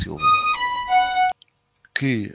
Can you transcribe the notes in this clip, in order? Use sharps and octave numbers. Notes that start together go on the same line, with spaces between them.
D#6
B5
F#5